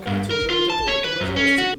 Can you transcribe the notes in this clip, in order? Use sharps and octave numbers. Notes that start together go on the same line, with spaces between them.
G2
A#4
F4
A5
C#5
B4
F#2
C#4
F#4